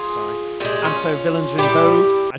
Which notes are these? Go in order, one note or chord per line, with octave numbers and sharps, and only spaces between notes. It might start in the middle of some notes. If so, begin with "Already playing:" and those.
Already playing: F4 G#4
A#2 G#3 E4 G4
C#4 F4
A#2 G3 E4 G4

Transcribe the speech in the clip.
sorry. And so villains are in vogue. I